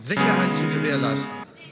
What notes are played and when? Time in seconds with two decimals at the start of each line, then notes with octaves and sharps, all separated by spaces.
0.17 C#3 F#3 G#3 B3 G#4
0.52 D#3
0.88 C#3